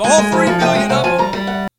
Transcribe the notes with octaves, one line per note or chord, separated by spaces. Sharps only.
G#3 G#5
G#3
F3
F3
C3 G5
G#3
C3 F#5
F3 G#5
G3 A#5
G3
F#5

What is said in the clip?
All three million of them,